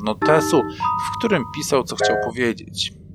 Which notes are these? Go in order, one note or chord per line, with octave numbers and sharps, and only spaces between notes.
D#4 G4 A5 E6 A6
A#5 B5 D#6
G#4 C5 D#5 E5 F#5 G6